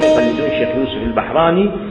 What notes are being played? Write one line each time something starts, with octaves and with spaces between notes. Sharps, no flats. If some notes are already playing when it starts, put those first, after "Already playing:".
D#4 D#5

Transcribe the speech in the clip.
يقلدون شيخ يوسف البحراني